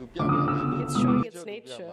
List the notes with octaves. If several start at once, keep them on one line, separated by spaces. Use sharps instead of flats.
D2 C#3 F3 A3 C#4 D6
D#6
E6
E2 C3 E3 G#3 D#6
D6